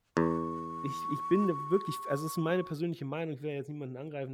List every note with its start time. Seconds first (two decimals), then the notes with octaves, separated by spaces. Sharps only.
0.17 E2 C#6